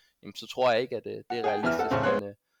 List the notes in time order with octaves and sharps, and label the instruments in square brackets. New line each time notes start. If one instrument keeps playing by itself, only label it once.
[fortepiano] F#5
G#4 F#5 G5
E2 E3 E5 F6
A4 F#5
A1 C#3 C4
G#3 B3 C5 C#5 C6 F#6